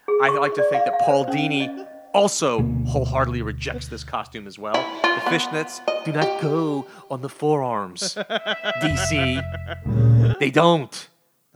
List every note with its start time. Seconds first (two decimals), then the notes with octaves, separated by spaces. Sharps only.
0.08 G#4
0.29 C#6
0.59 D5
0.74 F5
0.93 F5
1.10 C5
1.28 C#4
1.60 D#5
2.58 D2 B2 A#3
4.74 E4
5.04 F4
5.26 B3
5.88 D#5
6.22 G4
8.41 E5
8.91 F1
9.86 D2 A#2 C#3 G3